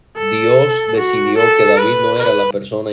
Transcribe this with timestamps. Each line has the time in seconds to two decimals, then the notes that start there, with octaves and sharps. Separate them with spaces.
0.17 A4
0.98 F#4
1.38 A4
1.78 B4
2.19 B4